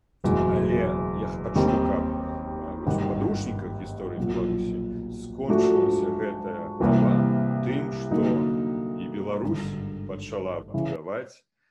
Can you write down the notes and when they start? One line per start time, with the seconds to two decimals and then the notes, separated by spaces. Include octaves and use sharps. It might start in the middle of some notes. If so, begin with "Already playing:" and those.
0.24 F#1 E2 B2 G#3
1.55 D#2 D#3 G3 C4 D#4
2.86 G#1 G2 D#3 G3
4.17 B1 A#2 F3
5.48 G#2 F3 A3 D4 F#4
6.80 C2 C3 E3 G3 A#3
8.11 D3 F#3 A#3 D#4
9.43 G#1 G2 D3
10.74 C#3 E3